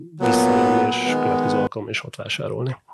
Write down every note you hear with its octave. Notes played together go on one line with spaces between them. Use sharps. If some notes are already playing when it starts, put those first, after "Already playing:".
A#2 F#3 B3
D#3 G#3 B3